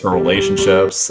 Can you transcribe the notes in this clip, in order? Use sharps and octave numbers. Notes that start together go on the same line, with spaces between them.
G3
G3
G3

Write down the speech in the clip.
her relationships.